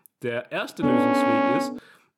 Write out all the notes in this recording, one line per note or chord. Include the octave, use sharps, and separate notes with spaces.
B3 C#4 D4 A4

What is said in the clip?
Der erste Lösungsweg ist,